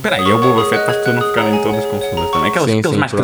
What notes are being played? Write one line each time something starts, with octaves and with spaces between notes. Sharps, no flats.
C#5 F#5
D#6
A#4 C#6
C#5 F#5 C#6
G#4 D#6
D#5 F#5 F#6
G#4 G#6
F#5 F#6
G#4 D#6
C#5 F#5 A#5
G#4 G#5
C#5 F#5
G#4
C#5 F#5
G#4 A#5
F#5 C#6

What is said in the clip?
Peraí, é o Boba Fett, para as pessoas não ficarem todas confusas também. Aquelas, Sim, aqueles sim, mais pronto.